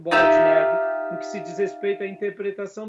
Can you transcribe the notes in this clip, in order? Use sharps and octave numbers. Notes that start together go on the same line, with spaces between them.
D#4 F4 G4 E5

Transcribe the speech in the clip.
bola de neve no que se diz respeito à interpretação